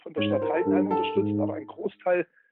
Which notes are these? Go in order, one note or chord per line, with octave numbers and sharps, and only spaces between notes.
G#2 C#5
C5
A#4
A4
G2 A#4
A4
G#2